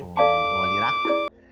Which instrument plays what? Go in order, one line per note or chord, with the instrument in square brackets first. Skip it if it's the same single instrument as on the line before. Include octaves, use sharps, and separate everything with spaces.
[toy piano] A4 D5 F5 A5 [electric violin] D6
[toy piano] E4 G#4 D5